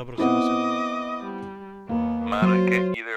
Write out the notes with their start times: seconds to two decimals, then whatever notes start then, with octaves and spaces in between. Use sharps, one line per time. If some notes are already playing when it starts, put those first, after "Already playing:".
0.18 B3 C4 E4 D#5 D6 D#6
1.25 G3
1.89 D#2 A#3 B3
2.42 F#3 F4 C5